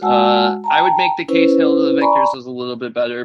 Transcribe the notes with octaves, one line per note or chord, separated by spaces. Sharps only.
G#3 F#4 F#5 G#5 A5 E6
G5 A5 A#5
C#4 E4 B4 C5
D5 G#5 A#5 B5 C#6